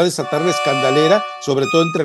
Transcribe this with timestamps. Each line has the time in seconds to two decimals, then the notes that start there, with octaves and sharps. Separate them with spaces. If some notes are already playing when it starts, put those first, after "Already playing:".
0.21 F#4 D5
1.63 D#6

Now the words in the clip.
a desatar la escandalera, sobre todo entre